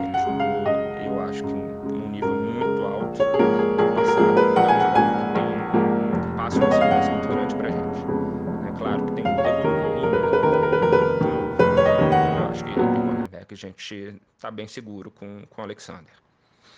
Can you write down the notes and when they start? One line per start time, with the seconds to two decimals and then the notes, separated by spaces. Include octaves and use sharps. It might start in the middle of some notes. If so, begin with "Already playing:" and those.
Already playing: F#2 F5
0.14 F#5
0.27 C#3 G#3
0.40 F5
0.66 F#2 D#5
1.05 C#3 G#3
1.43 F#2
1.83 C#3 G#3
2.22 F#2 A#4
2.61 C#3 G#3 A#4
3.00 A#1
3.20 C#5
3.34 G#4
3.39 G#2 F3 A#3 A#4
3.59 G#4
3.78 A#1 G#4
3.97 A#4
4.08 A#4
4.17 G#2 F3 A#3 G#4
4.37 B4
4.56 A#1 F#5
4.68 G#5
4.80 F#5
4.95 G#2 F3 A#3 G#5
5.35 A#1
5.73 G#2 F3 A#3
6.13 F1
6.51 F2 C#3 G#3 B3
6.61 C#5
6.71 D#5
6.81 F5
6.91 F1 F#5
7.30 F2 C#3 G#3 B3
7.69 F1
8.08 F2 C#3 G#3 B3
8.47 F1
8.86 F2 C#3 G#3 B3
9.25 F1 F5
9.38 C#5
9.45 D#5
9.64 D#2 D#3 A#4
9.84 G#4
10.03 F1 A#4
10.13 B4
10.23 A#4
10.33 B4
10.42 D#2 D#3 A#4
10.53 B4
10.63 A#4
10.72 B4
10.82 F1 A#4
10.92 B4
11.02 A#4
11.21 D#2 D#3
11.59 F1 B4
11.77 C#5
11.86 D#5
11.98 D#2 D#3
12.12 F#5
12.37 A#1
12.77 A#2 F#3 B3